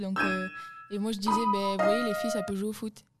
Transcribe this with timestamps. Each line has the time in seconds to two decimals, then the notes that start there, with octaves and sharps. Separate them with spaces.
0.16 E6 G6 G#6 D#7
1.27 B5 D#6
1.79 D#5 F5